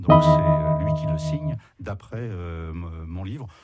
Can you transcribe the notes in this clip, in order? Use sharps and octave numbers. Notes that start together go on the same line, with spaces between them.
E2 D#3 D#5 E5 B5